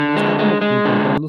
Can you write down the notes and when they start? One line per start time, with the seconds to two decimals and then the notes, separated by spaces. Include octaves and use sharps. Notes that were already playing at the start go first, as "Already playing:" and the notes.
Already playing: D3
0.16 G#3
0.39 G#3
0.61 G#3
0.85 D3